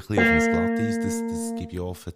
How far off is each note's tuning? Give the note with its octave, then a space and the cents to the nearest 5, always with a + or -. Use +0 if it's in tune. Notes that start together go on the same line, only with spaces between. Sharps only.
A#3 -25